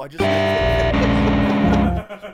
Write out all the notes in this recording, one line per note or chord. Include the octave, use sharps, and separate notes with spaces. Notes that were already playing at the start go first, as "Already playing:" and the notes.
G2 G4 D5 E5
D#1 A#1
G#3 C#4 D4
C2 F#2 F3